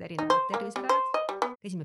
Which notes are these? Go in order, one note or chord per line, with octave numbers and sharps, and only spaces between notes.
D#4
C5
A#3
G3
C5
D#5
G3
B3